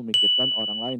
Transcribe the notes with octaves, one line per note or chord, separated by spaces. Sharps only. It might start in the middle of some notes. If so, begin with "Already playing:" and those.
F#7